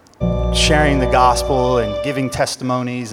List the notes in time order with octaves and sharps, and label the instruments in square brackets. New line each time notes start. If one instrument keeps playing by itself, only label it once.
[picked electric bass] A#1 F3 [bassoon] B2 [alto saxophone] D5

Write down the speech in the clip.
sharing the gospel and giving testimonies